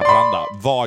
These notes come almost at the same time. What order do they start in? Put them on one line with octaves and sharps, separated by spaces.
D5 C6 B5